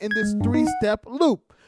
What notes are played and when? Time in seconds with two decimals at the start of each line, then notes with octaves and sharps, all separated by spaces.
0.11 G#6
0.23 G#3
0.41 G2
0.54 D#4
0.67 F#5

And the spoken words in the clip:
in this three step loop.